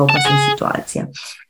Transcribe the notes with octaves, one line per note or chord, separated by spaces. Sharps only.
A5
F#5
G#4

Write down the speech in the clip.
opasna situacija.